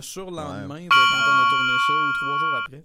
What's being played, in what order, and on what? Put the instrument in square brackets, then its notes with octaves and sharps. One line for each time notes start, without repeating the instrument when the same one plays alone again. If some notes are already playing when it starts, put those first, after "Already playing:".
[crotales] C#6 F6 D7 F#7